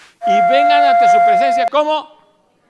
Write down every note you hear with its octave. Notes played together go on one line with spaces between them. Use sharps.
F5